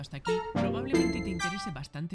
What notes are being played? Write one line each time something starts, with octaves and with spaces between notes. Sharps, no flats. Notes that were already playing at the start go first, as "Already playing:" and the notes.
A4 A#5 F6
G2 C3 F3 G3 A#3
C#2 F#2 F3 E4 A4 C7
G5 D6 G6 B6